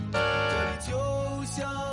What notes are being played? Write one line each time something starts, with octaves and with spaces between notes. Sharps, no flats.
C#4 D4 F#4 A#4 C#5 D5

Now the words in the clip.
这里就像